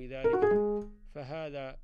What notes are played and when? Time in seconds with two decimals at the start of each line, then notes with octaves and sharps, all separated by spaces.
0.24 A#4
0.33 F#4
0.42 G#4
0.51 G#3